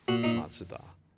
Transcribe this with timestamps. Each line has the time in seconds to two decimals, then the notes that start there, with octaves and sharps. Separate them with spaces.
0.08 A#2 F#4
0.23 A#2 D#4